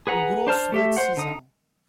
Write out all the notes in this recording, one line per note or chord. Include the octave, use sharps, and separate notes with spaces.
G#4 B4 F#5 A#5
D4 C5 A5 F6
A3 G4 E5
C5 F#5
D3 D#4 D#6